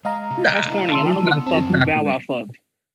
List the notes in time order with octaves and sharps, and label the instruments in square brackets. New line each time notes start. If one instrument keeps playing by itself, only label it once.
[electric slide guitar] G#3 [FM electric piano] D#5 F5 A#5
[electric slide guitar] C3
A3 D4 E4
[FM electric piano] A5 C6 E6
[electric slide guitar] B3
[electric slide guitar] F#2 A5 [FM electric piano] C4